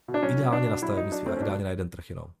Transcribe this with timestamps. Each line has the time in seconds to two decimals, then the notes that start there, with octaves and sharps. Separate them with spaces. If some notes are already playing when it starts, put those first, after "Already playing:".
0.08 B2
0.14 D4
0.22 F#3 C#4
0.37 F#3
0.52 B2 D4
0.67 B2
0.82 F#3 E4
0.96 F#3 D#4
1.12 F#3 D4
1.26 A3 C4
1.37 C#4
1.42 B2 D4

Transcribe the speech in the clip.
ideálně na stavebnictví a ideálně na jeden trh jenom.